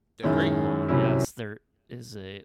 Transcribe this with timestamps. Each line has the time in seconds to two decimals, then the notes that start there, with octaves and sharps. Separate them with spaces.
0.23 F#2 D#3 G#3 C#4 E4
0.88 C2 C3 F#3 C#4 E4